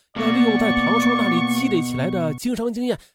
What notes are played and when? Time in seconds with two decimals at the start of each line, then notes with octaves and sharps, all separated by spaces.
0.16 B2 A#3 D5 C#6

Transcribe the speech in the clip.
要利用在唐叔那里积累起来的经商经验，